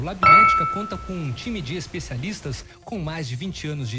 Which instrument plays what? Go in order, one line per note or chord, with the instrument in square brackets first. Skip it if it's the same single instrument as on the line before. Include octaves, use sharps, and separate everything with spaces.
[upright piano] E6 C#7